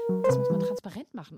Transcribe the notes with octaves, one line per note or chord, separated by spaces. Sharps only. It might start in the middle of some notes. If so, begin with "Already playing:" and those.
Already playing: A#4
F#3
C5
C3 B4
E3 G3